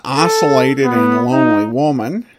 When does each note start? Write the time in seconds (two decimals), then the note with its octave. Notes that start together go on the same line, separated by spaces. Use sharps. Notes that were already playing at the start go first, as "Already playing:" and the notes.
0.17 A4
0.84 B3
1.32 D#4